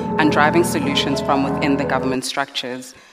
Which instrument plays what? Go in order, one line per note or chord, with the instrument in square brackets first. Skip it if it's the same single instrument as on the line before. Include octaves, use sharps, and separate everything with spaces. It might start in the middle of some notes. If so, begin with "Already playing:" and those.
Already playing: [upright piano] F#1 E2 B2 A3 A4 B4
G#4
F#1 E2 B2 A3 A4
E2 C#3 G#3 A4
A4
E5
F#5
E2 C#3 G#3
B4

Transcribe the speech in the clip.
and driving solutions from within the government structures?